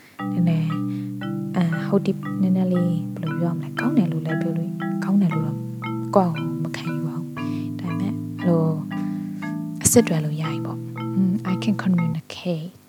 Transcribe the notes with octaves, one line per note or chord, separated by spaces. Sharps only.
B2 G3 D4
B2 G3 D4
D3 G3 E4
D3 G3 E4
B2 G3 D4
B2 G3 D4
D3 B3 E4
D3 B3 E4
E3 G3 E4
E3 G3 E4
B2 A3 E4
B2 A3 E4
D3 B3 E4
D3 B3 E4
A2 E3 B3 D4
A2 E3 B3 D4
E3 G3 B3 D4
E3 G3 B3 D4
E3 A3 D4
E3 A3 D4
B2 A3 E4
B2 A3 E4
B2 A3 E4
B2 A3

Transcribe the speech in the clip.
နည်းနည်းအမ်ဟုတ်ဒီနည်းနည်းလေးဘယ်လိုပြောရမလဲကောင်းတယ်လို့လည်းပြောလို့ကောင်းတယ်လို့တော့ကိုယ့်ကိုမခံယူအောင်ဒါပေမဲ့အဲ့လိုအစ်စ်တွေလို့ရပြီပေါ့ I can communicate